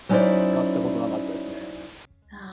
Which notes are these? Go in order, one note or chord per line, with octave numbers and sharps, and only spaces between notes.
F#3 C#4 D#4 E4 C5 D5